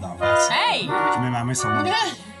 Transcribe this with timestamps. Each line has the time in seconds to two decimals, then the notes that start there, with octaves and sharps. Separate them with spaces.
0.20 F4 B4 D#5
0.88 D4 F#4 A#4
1.57 F#4 D5 F#5